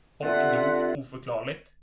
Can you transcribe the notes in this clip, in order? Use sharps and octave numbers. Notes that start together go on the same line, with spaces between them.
D3 C4 F4 G4 E5 F#5